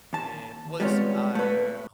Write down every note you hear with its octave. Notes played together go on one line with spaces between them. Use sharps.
D#2 A5
G3 G#3 B3 C4 F4 C#5
A3 B4